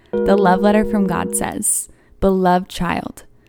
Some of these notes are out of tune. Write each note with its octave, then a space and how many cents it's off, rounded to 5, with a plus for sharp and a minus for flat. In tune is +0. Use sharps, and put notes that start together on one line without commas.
G#3 +0 F#4 -30 A#4 +40